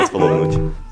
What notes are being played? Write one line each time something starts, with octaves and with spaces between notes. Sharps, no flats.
D#3 G4 B4